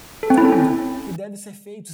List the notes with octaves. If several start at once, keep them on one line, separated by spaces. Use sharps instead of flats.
A4
C4
E4
A4
C#4